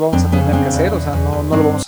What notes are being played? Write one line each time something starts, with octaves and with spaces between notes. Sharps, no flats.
F2 C4 D4
C#3 B3 C#4
C#3 C4 D4
E2
B2
E2
E2
G2 C4 D4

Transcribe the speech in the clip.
vamos a tener que hacer, o sea, no, no lo vamos